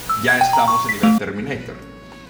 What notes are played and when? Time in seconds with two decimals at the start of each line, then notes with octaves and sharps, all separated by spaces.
0.09 E6
0.28 G#6
0.41 G5
0.53 A#5
0.68 C#6
0.89 B6
1.03 A3